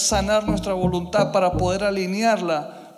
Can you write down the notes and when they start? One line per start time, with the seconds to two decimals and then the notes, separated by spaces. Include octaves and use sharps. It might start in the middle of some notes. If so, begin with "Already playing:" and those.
0.12 C#2 C#3 A#3
0.47 G#1 G#2 F3 A#3 D#4
0.83 D#2 C#3 F3
1.18 D#3 A#3 C#4 A#4 C#5
1.53 G#1 G#2 D#3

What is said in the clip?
sanar nuestra voluntad para poder alinearla